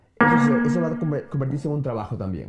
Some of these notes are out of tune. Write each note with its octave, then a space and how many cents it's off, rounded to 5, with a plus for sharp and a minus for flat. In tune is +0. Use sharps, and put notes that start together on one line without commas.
A#3 +25